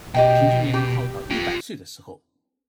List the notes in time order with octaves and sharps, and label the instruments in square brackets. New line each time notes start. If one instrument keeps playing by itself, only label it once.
[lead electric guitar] B2 [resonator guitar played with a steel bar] G4 D#5 G5
[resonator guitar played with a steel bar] G4
[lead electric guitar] F4 G5